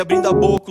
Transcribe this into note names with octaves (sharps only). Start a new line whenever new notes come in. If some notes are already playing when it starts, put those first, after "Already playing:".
F#4
D#2 C#3 G#3 F#4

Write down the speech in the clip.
abrindo a boca